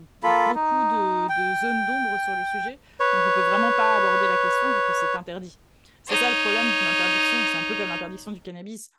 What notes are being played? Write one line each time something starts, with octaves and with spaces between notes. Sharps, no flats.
A#3 F4 A4 B5
D#4
G5
B4 C#5
D#4 C#5